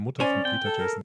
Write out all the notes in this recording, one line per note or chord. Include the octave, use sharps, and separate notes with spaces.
C#4 C5 D5 G#5
C4 G5
A4 A5
A#4